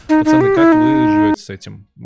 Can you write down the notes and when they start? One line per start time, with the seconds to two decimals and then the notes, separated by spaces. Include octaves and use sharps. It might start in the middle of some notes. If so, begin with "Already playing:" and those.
0.09 D#4
0.25 D#4
0.41 G4
0.57 E4
0.72 D#4